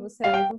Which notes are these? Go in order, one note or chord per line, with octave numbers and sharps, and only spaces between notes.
G3 F5
G5